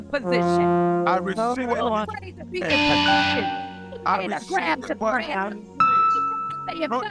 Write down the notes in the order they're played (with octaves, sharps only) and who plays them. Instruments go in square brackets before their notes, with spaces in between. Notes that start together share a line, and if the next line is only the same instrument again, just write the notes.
[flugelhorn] F3
[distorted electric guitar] F#2 B4 [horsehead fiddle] D4
[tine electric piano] G5 F#6
[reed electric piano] E6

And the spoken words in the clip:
position. I receive oh, it. Oh, Ready to be in position. I And a receive grab it. to What- grab. Say, if God